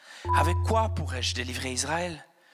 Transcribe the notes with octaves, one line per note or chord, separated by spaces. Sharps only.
F2 B5